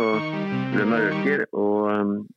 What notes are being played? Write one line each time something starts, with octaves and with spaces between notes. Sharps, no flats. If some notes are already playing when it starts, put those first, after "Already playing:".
Already playing: C#6
D#3
G3
C3
A#3
D#3
G3 C#6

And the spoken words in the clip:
og Lønna øker, og um,